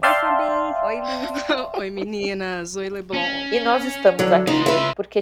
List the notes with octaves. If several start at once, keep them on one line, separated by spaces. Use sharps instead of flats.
D5 E5 F5 G5 A5 C6
C#4
D3 F#3
C#3 D#4 F4
B4 E5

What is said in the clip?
Oi, Fabi. Oi, Lívia. Oi, meninas. Oi, Leblon. E nós estamos aqui porque